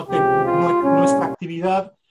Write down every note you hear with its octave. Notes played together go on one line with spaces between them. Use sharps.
C#2 C3 F3 G#3 G4
F4
C2 A#2 G3 C#4